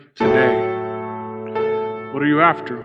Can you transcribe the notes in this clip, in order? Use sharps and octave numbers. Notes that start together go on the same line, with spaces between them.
A2 F#3 A3 A4
A4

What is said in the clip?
today? What are you after?